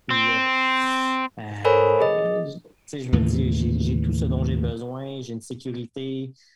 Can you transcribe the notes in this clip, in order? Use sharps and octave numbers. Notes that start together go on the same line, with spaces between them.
C4
A4 A#4 C5 C#5 G#5 B5
G#4 D#5
D#2 A2 C#3 E3